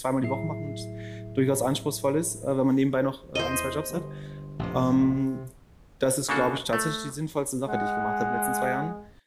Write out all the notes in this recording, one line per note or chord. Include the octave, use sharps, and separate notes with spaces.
A2 F#3 E4 G#4 E5 C7
E2 C5 D#5
G1
F1 A#1 C3
C#3 A#3 D4 F#4 A4
A3
G#3 F#5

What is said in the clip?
zweimal die Woche machen und durchaus anspruchsvoll ist, äh, wenn man nebenbei noch äh, ein, zwei Jobs hat. Ähm, das ist, glaube ich, tatsächlich die sinnvollste Sache, die ich gemacht habe in den letzten zwei Jahren.